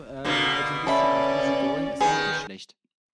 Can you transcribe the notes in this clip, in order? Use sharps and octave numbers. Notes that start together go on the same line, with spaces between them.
B2 D3 A#3
C#4 A4 D5 E5 B5
D#3 B3 G#4